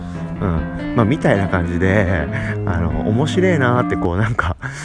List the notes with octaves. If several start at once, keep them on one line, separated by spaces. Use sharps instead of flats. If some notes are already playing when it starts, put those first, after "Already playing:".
Already playing: F2 C4
E3
E3
F2 C4
F2 D4
E3 C4
C4
E3 B3
F4
F2 E4
D4
C4
F2 B3
E3
F3 C4
G#3
G#2 A3
G#2 G#3
F3 A3
F3 B3
G#2
G#2 D4
F3
F3 D4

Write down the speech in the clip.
うん。まあ、みたいな感じで、あの、面白いなーってこうなんか、